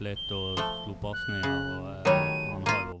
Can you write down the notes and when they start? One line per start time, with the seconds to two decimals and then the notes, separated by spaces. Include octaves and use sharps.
0.16 G7
0.57 F3 A3
1.13 F#6
1.43 C#3
2.05 D#3 F#3 G3 A3 C#5 D#7
2.66 A#3 F4 D#7